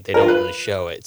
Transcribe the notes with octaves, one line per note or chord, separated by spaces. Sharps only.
A#4
F4
B4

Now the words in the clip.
They don't really show it.